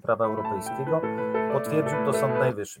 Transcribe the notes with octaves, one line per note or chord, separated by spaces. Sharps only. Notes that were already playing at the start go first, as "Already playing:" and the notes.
A3 B5
A2 B5
A5
A3
A2 G5
E3 B4
A2 A4
A2 B4
A3 A4
A3 D5
A2
D5
A3 A4
B4
A2
A3 A4
B2
B4